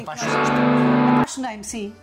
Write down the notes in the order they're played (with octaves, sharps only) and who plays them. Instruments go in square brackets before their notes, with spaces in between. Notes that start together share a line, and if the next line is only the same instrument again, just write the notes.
[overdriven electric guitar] D2 B2